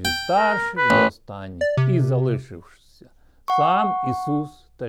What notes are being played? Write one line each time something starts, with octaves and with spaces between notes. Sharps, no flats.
G5
A#4
B4
A1
D5
C3
F#5 C#6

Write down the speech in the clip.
зі старших до останніх, і залишившися сам Ісус та